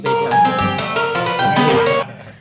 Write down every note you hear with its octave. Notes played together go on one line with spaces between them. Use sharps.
A#4
G#5
C4
G4
A3
A#4
F3
B4
G5
B3
A#3
C#5